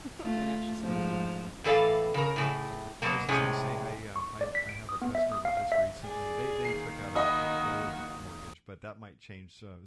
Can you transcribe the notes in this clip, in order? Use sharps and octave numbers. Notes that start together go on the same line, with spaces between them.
A3 F4
G#2 F3
A2 E3 A4 D5 F5
C#3 A#4
A2 C#3
B2 F#3 A#3
A2 C3 G#3 C#4
C#6
D5
B6
D7
D#6
B3
E5
D#6
F5
F5
E5
G#4 D5
D#3 A#3 C7
F#4 D#5 B5 D#6